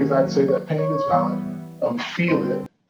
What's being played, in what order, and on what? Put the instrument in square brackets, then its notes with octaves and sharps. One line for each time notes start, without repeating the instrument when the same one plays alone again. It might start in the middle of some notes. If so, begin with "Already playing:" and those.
Already playing: [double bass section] D#3 F#3 A#3 C#4
[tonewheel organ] C#5
C#5
[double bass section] E3 G3 B3
[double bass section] D3 G3 C4 [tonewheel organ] C5